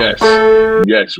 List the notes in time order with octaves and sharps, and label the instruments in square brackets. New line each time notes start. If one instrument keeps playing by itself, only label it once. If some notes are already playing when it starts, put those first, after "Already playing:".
[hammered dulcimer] A3 C#6 [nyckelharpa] A4